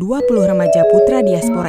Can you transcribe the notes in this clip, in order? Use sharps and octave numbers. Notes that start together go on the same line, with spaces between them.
B4
D5
E5
G#4
C#5
A#3